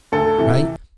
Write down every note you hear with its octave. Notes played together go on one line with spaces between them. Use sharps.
D2 A4
C3 E3